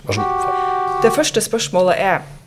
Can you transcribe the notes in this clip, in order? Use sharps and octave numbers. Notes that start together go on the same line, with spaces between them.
F#4 G4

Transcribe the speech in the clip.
Vær så god. Fay. Det første spørsmålet er